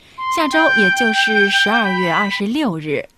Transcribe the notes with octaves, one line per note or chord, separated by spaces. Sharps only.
C6
G5
B5